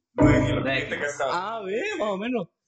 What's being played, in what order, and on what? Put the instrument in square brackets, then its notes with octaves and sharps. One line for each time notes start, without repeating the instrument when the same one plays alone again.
[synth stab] G#1 C3 D4 D#4 B4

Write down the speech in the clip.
9 kilos. Nueve Este kilos. Ah, ve, más o menos.